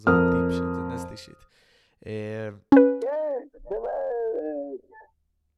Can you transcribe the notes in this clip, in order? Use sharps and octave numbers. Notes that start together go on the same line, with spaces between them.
F2 A#4 D#6 F6
C#4 B4